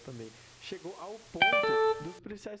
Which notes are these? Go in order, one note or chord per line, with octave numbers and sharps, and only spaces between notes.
G5
D5
A4